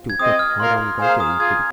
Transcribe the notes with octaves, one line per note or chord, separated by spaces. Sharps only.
G#6
C4 G#4 D#5 D#6
F6
F4 A#4 F5 C6
A#3 G#4 C5 F5 G#5
A#5
D#6
F6
F4 G#4 G#6